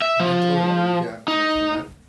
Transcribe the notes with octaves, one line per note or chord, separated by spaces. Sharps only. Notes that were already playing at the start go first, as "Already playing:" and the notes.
E5
F3
D#4